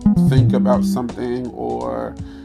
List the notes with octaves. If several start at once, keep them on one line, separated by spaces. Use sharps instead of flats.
G#3
F3
C#3
A#2
G3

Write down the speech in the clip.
think about something or